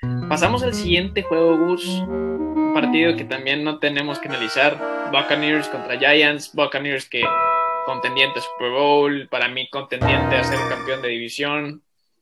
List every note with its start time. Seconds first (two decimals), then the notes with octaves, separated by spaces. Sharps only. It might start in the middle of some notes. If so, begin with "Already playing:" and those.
0.03 B2
0.22 F3
0.45 G#2
0.58 F#2
0.72 G#3
0.84 D#2
1.21 C5
1.47 F4
1.83 F#3
2.06 D#2
2.38 D#4
2.55 D#4
2.81 B3
2.99 A2
4.07 E4 F4
4.29 A#4 E5 G5 C#6 F#6
4.79 A#3 D4 E4 A#4
5.16 D#4 F4 F#5 G#5
5.53 D#4 F#4 G#4 E5
5.94 G4
7.23 B4 E5
10.01 B1 E2 C#4 D#4 F4 A#4 A5
10.52 D6 A6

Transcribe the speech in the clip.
pasamos al siguiente juego, Gus. Un partido que también no tenemos que analizar. Buccaneers contra Giants. Buccaneers que contendiente a Super Bowl, para mí contendiente a ser campeón de división.